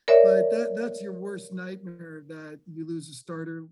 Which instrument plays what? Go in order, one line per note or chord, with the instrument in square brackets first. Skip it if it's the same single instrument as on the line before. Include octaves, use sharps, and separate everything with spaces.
[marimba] A#4 C#5 D5 E5